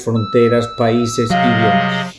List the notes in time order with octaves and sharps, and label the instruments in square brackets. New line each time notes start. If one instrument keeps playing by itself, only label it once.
[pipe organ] E6
[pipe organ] C3 G#4 D#5 [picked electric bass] F#3 [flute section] F5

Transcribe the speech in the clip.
fronteras, países, idiomas?